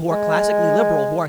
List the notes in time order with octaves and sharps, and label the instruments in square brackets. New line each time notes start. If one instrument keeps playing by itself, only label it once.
[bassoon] G#3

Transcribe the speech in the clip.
who are classically liberal who are